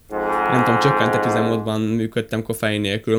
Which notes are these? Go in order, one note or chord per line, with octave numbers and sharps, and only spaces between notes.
F2 G#2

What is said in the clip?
nem tudom, csökkentett üzemmódban működtem koffein nélkül.